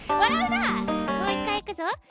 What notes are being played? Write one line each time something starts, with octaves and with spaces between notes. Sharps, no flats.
D4 G4
A#3
A#3
G3
A#3 D#4
G3 C#4
C4 D4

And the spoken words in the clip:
うなもう一回いくぞ。